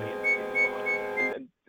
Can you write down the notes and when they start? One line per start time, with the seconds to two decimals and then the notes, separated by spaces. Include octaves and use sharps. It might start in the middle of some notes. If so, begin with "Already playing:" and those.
Already playing: B2 G#3 C4
0.24 C#7
0.55 C#7
0.86 C#7
1.17 C7